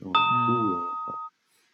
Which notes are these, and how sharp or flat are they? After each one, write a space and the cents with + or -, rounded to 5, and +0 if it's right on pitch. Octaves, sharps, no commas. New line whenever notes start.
A#5 -30 D#6 +15